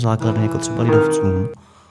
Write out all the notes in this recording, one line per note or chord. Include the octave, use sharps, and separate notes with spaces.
E3
D#3 F6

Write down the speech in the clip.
základny, jako třeba lidovcům,